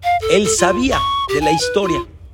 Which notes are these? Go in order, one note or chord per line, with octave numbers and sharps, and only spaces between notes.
F5
A4
A4
F4
C#6
G4
G#5
B4
F4